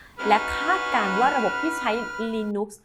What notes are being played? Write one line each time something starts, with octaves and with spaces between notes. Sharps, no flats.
C#4 D#4 F#4 B4 F6